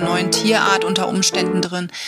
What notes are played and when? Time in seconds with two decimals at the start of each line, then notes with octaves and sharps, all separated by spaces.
0.01 E3 A3 C#4 E4
0.34 A#4
0.67 A4
1.32 F3 A3 D4 F#4 A#4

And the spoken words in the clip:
neuen Tierart unter Umständen drin,